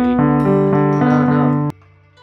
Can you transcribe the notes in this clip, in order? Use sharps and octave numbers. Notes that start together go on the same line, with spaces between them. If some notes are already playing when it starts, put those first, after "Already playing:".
Already playing: B3
D3
G3
D3
B3
D3